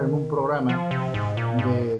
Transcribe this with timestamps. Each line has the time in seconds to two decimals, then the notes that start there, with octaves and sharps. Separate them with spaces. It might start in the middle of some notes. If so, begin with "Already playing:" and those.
Already playing: D#3
0.69 F3
0.91 C3
1.14 G#2
1.37 A#2
1.59 G#2